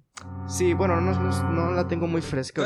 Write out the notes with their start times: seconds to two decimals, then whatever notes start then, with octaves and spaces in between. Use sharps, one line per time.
0.19 F#2 C3